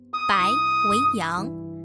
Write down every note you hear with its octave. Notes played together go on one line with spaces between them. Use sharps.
D#6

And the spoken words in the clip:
白为阳。